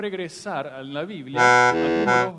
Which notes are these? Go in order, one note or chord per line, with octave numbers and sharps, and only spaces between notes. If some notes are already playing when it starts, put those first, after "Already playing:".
B2
E2
B2